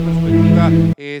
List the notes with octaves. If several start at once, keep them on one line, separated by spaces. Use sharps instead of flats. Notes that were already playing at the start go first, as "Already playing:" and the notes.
Already playing: E3
G#2 E3 E4